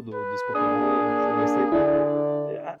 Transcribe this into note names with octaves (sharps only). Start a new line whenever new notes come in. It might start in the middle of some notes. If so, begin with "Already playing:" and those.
B4
A#3 D4 G#4 D5 D#6
D3 D4 E4 D5